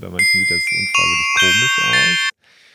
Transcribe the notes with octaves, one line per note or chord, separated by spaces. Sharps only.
C7
D7
C#6 D#7 F7
C#6 G6 D7 G7
A6 C7